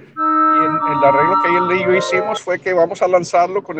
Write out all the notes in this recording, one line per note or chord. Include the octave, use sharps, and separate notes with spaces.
D#4 E6 G6
D4 A#5 D6 E6
F4 D5
A#4 C5 D#5
A4 D#5 G#5 E6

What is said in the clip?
Y en, el arreglo que él y yo hicimos fue que vamos a lanzarlo con